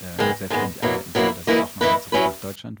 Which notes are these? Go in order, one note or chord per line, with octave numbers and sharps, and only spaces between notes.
G#2 D#3 G#3 B3
G#2 D#3 G#3 B3
B2 F#3 A#3 E4
B2 F#3 A#3 E4
E3 A#3 E4 B4 D#5
E3 A#3 E4 B4 D#5
F#3 C#4 E4 B4